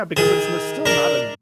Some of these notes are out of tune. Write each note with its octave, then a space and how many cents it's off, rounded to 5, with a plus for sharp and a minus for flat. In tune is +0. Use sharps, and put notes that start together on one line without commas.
D#3 +30 G#4 -20 D#6 +25
D4 +0 A#4 +0